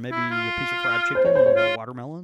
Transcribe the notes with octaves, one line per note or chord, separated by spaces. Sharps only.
E4
F4
C5
C#5
C5
C#5
F4